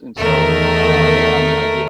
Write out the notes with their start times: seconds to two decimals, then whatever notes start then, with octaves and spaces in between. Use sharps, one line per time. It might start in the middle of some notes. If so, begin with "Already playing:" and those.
0.17 E2 D#3 A3 A#4